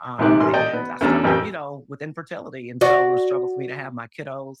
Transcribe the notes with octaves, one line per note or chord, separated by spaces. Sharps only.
A#1 G#2 C3 D#3 G4 F#6
A1 C6
D5 D#5 G5
B3
E2 A3 C#4 D4 A#5 E6
A1 F2 A#4 G5 E6
F#4 D5